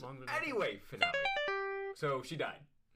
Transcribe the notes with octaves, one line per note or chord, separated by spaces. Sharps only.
F5
C#5
G5
D5
G4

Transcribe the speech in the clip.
Long live- Anyway, finale. So she died.